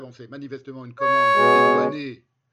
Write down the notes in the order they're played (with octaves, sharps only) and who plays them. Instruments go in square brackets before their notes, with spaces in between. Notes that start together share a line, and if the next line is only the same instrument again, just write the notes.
[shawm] C#5
[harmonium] B2 G#3